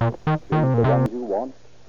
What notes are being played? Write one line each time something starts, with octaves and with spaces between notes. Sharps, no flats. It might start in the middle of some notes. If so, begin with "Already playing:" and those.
A#2
D#3
D#3
C3
A#2
C3